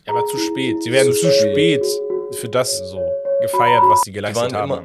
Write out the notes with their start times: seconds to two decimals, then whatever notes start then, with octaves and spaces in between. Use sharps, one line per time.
0.09 G#4 A#5
0.37 E4
0.67 E4
0.95 G#4
1.24 C#5
1.53 G#4
1.81 F#4
2.10 F#4
2.39 F#4
2.67 C#5
2.96 C#5
3.25 C#5
3.53 F#4 B5
3.67 A#5
3.78 F#4 B5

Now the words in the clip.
Ja, aber zu spät. Sie werden Zu zu, spät. spät. für das So. gefeiert, was sie Die geleistet waren, haben.